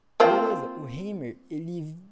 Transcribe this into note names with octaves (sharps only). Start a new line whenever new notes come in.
A#3 C4 F4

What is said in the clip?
beleza, o Heimer, ele,